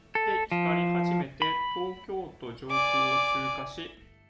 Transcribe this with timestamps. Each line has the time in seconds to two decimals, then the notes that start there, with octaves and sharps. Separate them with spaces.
0.15 A4
0.51 F3
1.42 B5
2.71 D5 G#5 D6